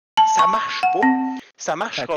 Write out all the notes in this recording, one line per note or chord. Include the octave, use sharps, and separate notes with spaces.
A5
C#6
F#5
C4